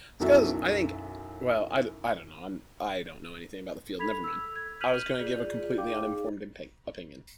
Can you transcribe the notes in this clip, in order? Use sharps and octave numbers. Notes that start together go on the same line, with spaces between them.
B1 F#2 E3 F#4 A4 E5
A4 B5 G#6 B6 F7
E6
G#6
F6 G6 B6 D#7 F7 F#7
F4 G#4 D5 G6
D#4 G#4 F5 G5 D6